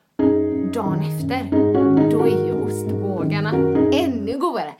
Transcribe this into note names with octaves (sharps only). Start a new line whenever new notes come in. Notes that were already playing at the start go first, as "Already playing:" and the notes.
F#2 D#4 G#4
F#2
D#3
F#2
G#2 D#4 G#4
C#4 F#4
D#3
D#4 G#4
G#2 F#4 A#4
G#2
G#2
D#3
F#2 F#4 A#4
D#4 G#4
F#2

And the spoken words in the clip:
Dagen efter, då är ju ostbågarna ännu godare.